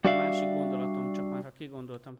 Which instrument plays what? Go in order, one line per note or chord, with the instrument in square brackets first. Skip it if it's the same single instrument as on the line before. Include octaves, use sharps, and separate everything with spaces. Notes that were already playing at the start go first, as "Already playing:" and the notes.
[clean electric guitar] G3 D4 F#4 D5 E5 F5